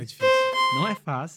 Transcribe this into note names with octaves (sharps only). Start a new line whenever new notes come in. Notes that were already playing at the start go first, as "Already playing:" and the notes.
C5
C6